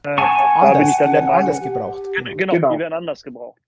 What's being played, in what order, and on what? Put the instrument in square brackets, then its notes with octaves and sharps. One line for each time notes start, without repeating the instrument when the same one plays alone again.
[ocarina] F#5 [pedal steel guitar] G#5 A5 C#6
[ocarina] G4